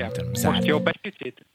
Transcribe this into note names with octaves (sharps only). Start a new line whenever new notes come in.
B2 B4 C#5
F#3 A#3
A#2 A#4 C5